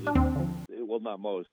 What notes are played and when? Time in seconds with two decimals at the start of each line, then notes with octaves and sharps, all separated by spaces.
0.07 D4
0.15 D#2 C4
0.36 D3 F3